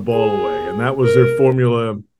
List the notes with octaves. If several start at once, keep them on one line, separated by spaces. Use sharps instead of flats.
G#4
A#4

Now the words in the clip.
ball away. And that was their formula